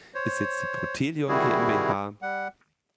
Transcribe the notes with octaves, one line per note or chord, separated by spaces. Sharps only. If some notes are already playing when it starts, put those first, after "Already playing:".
C5 C#5
C3 D#3 G3 E4 F#4 G#4
G3 F#5